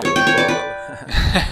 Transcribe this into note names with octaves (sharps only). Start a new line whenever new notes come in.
C#5
G5
C#5
D5
B4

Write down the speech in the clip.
Pegou na bola.